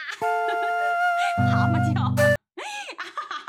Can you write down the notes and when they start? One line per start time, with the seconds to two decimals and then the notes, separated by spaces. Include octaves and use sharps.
0.22 A4 F5
1.38 G2 B2
2.18 D5